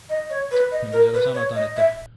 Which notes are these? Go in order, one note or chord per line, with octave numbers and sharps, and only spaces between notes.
D#5
C#5
B4
D#5
A#4
B4
C#5
D#5
E5